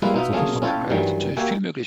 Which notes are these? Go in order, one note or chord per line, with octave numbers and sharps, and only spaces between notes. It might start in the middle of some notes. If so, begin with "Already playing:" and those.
G3 G#3 A#3 E4 F4 B4
B2 D#4 F4 E5
F#3 A3 A#3 C#4 F4 G#4
C#4 E4 F4 A4 C#5 G5
G2 D#3 E3 F#3 G3
A#3 F#4 G4 E5 G#5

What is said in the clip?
So das könnte man doch. Kann, natürlich viel möglich.